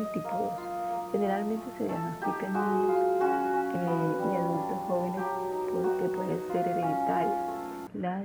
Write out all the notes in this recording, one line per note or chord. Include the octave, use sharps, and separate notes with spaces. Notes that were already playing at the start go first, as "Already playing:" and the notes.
Already playing: D#5
A#3
F4
A#3
A3
A3
A3 A4
D#4 G4
G#3 F#4
F4
C#4 F#4
C#4
B3
G3
D4
D4
F#3 G4
D#4
D#4 F#4
D#4
F4
C#4
F4
A3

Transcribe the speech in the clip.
y tipo 2. Generalmente se diagnostica en niños eh, y adultos jóvenes que puede ser hereditaria. La